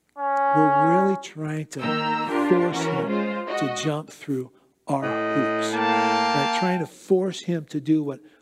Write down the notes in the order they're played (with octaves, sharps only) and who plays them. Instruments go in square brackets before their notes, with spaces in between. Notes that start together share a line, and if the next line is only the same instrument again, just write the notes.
[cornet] C#4
[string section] D#3 A#3 A#5 E6 G6
D4 F4 G4 A#4
E3 C#4 F#4 A#4
G#3 F4 C5
F#4 D#5
[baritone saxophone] A2 [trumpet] D#5
[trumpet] A#3 [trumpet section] F5 G5 A5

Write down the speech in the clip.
we're really trying to force him to jump through our hoops, right? Trying to force him to do what